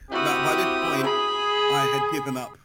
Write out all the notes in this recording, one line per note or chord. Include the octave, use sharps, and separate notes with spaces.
C4 E4 F#4 G4 D#6
G#4 B5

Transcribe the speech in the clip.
By, by this point, I had given up.